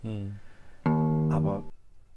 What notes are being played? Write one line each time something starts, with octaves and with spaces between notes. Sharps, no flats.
D#2